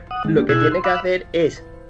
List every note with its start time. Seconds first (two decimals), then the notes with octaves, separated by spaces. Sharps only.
0.11 F#5 D#6
0.25 D#3 G#3
0.38 A#3 D4 G4
0.49 B2 E4 G#4 E6 F#6 G#6
0.72 C6
0.84 F5 B5 D6 E6 F#6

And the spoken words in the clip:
lo que tiene que hacer es